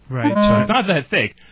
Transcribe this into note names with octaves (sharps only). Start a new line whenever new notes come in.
D4
G3
G#3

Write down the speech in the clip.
Right. So it's not that thick,